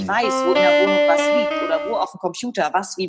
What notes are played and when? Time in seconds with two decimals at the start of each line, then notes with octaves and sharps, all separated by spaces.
0.23 C4
0.55 D4
0.87 D4
1.18 D4
1.50 D#4
1.72 D4